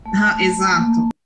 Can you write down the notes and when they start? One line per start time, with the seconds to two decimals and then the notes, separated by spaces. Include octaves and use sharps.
0.06 A3
0.73 A#3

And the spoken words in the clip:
exato.